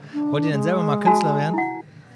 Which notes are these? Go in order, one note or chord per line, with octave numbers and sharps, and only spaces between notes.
D4
G#3
F#4 G#5 A5
E4 F#5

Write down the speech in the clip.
Wollt ihr denn selber mal Künstler werden?